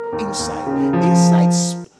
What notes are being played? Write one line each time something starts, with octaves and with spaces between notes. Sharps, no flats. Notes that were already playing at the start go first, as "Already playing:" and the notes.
Already playing: A#4
D#2
D#2
C#3
F3